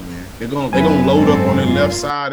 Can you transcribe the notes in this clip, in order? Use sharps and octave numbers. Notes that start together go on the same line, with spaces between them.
F#2 F#3 B3 E4 B4 G#5
G#2 C4 A4
A#3 F4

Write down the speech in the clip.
man. They're gonna they're gonna load up on their left side.